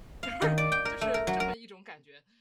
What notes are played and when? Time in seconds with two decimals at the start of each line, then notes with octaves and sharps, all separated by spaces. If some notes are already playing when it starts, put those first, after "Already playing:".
0.23 F5
0.42 D#3
0.58 D5
0.72 G5
0.85 A#4
1.01 A3
1.14 A#4
1.27 F#3
1.40 A#4